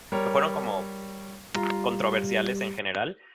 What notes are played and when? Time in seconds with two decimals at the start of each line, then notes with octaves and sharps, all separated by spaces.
0.12 G3 A#4 C#5
1.55 G3 F4 A#5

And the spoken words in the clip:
que fueron como controversiales en general.